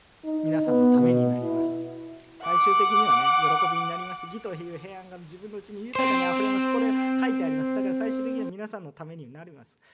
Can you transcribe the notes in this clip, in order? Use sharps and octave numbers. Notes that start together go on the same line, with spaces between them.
D#4
B3
B2
E4
F#5 D6
C4 C5